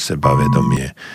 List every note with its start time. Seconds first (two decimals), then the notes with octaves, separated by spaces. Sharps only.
0.24 C3 B5 C#6
0.40 A3
0.55 F3